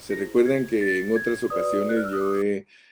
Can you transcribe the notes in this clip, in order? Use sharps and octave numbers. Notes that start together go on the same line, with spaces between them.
E4 G#4 C5 A#6
G#6
A6
G#6
F#4 B4 D5 D#6
F#6
F6
E6
D#6
D6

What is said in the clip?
Se recuerdan que en otras ocasiones yo he